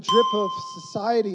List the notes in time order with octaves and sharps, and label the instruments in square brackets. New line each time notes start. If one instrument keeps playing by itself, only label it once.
[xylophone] C6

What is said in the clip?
drip of society